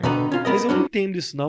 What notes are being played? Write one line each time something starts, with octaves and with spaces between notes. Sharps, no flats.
B2 D3 D#3 B3 D#4
C#4 F4
G#3 B3 A#4 D#5
G2 F#3 C#4 D4